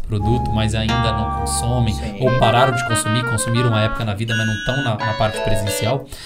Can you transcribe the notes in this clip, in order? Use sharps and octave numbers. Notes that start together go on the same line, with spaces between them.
C#2 G#5
A#3 G5
C5
G4
G4
F5
D#4
D#4
A#4
C5
D4
C#4
F#6 G#6 F7 F#7
C#5 B5 F#6 A6
F#3 A3 B4 A5
D#4
D4 B4 C#5 F7